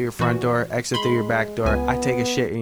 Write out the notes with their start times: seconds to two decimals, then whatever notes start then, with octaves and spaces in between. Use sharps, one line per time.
0.19 A#2 E3 F#4
0.94 G#3 B5 C6
1.65 C#2 B3 G#5